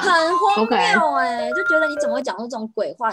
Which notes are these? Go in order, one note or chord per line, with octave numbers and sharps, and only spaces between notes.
D#6
C6
E7
G#5
F5
F5
D#5
F6
F6
D5